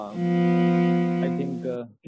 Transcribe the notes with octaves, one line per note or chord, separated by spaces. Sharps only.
F3 B3